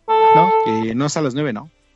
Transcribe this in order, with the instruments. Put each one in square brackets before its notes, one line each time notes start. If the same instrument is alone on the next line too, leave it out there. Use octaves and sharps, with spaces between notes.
[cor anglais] A4